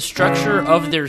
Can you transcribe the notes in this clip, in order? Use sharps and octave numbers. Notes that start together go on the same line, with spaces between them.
C#3 E3
D4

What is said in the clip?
structure of their